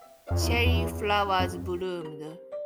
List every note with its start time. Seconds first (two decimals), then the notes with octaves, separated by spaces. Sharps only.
0.31 F2
0.42 E2
0.66 E2
1.39 F2